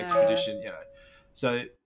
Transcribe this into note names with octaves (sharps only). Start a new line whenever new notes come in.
C#5 D#6